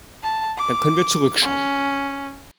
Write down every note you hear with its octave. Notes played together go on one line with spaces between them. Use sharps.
A5
D6
C#4